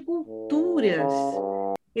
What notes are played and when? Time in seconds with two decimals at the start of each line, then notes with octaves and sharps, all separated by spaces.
0.27 A2
0.98 C#3
1.33 G2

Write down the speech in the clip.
culturas. Quer